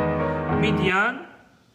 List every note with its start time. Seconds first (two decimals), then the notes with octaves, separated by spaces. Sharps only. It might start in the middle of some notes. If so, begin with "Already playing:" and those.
Already playing: E2 D#3 G#3 B4 D#5
0.19 A#4 C#5
0.49 E2 D#3 G#3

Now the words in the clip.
Медьян,